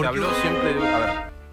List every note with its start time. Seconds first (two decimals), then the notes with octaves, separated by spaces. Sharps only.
0.22 B3 C4 G#4 C5 D#5
0.77 D#4 F5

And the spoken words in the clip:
se habló siempre de, a ver,